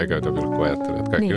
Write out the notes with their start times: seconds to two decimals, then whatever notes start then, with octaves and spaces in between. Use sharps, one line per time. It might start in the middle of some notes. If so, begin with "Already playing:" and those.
Already playing: F#3
0.09 B2
0.23 F#4
0.37 D4
0.52 D4
0.66 C#4
0.81 C#4
0.95 A2